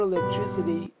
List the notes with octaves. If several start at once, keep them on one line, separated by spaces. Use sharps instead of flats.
G#2 B2 G3 B4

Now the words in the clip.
electricity.